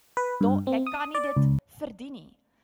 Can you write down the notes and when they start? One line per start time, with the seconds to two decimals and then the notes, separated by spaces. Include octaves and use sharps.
0.17 B4
0.41 G2
0.67 C4
0.87 D#6
1.15 D5
1.37 C#2